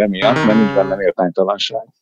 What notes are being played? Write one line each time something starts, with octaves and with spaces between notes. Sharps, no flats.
C#3
C3
D#3
G2
C#3